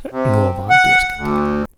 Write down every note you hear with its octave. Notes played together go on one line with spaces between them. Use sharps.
C3
F#5
D2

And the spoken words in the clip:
luovaan työskentelyyn?